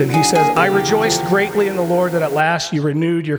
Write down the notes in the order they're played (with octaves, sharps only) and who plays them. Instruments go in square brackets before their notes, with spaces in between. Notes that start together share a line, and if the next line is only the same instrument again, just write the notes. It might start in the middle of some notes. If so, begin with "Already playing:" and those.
Already playing: [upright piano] E3 F#3
[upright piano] D3 [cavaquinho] G#4
[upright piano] D3
[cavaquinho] G#4
[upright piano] A#3
[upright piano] C#3 [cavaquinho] G4
[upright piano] E2
E2
F3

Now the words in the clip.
And he says, I rejoiced greatly in the Lord that at last you renewed your